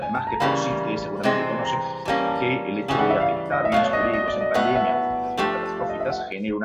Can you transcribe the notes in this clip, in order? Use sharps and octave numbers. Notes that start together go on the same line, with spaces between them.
G#5
A5
A#5
C#3 E3 G3 A#3 B5
C3 E3 G#3 C4
A#5
E3 G3 A#3 C#4 A5
A5
C#3 E3 G3 G#5
F#5
E5
F5
D#5
E5
B2 F#3 A3 F5
C#5
D#5
D5
D#5
D5
D#5
A2 F#3 B3 E5
E5
F3 A3 D4 G4
F5
D#5
E5
F#5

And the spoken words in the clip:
Además que por sí ustedes seguramente conocen que el hecho de afectar bienes jurídicos en pandemia o en situaciones catastróficas genera un